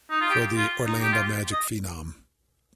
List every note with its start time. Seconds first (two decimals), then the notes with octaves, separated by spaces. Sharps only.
0.10 D#4
0.21 F4
0.30 G4
0.57 F4
0.85 D#4
1.01 G4
1.12 F4
1.52 D#5